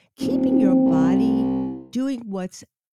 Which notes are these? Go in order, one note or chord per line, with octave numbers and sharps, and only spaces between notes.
D#1 C4
C2